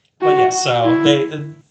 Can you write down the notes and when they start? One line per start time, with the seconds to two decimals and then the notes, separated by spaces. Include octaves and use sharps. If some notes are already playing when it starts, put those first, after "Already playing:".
0.21 F#4
0.84 E4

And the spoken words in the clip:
but yeah, so they